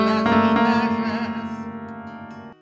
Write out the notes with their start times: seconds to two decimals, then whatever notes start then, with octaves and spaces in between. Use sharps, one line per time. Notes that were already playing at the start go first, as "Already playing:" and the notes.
Already playing: G3 A3
0.26 A#3
0.32 A3
0.56 A#3